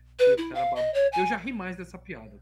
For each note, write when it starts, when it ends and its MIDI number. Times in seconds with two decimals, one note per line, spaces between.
0.19 0.33 71
0.38 0.54 64
0.55 0.73 77
0.76 0.93 75
0.94 1.07 73
1.12 1.32 80